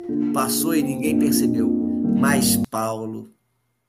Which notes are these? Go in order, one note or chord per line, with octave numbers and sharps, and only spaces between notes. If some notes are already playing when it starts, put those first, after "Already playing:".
Already playing: F4
D3 A#3 D4
G#3
D3
C4
F2 A#3 D4
F3
F2
F2
D#3 G3 A#3
G#1